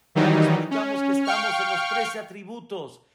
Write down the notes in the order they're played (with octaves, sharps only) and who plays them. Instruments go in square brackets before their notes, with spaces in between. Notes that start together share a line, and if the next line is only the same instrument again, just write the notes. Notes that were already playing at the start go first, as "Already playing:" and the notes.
[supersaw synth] D#3 E3 F#3 G3 D#4
C#4
F5 G5 C#6 F6